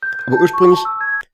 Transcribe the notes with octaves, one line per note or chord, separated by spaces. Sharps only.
G6
G6
A5
C#6
A5
E6
G#6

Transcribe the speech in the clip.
Aber ursprünglich